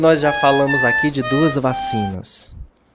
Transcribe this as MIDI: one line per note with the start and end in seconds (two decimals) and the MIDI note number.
0.24 0.60 80
0.68 1.04 81
1.23 1.52 75
1.70 2.07 79